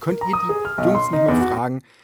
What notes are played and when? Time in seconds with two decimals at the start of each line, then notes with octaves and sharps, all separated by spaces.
0.09 A#4
0.21 A#5
0.33 D#6
0.49 G#4
0.65 F6
0.78 B1
0.95 C6
1.13 D#4
1.28 E2
1.41 F#4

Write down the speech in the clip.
Könnt ihr die Jungs nicht mal fragen?